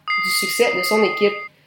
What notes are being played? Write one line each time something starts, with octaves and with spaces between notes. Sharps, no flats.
D#6 C7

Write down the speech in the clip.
du succès de son équipe.